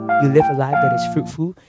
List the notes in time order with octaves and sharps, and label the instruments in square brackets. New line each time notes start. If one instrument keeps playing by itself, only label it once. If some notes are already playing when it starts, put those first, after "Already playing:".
Already playing: [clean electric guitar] A2 G3
F5
G5
A#2 F3 F5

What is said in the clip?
you live a life that is fruitful